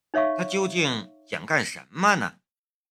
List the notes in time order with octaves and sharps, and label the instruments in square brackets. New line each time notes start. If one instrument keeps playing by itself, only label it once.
[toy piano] D#4 C#5 E5 F5 C#6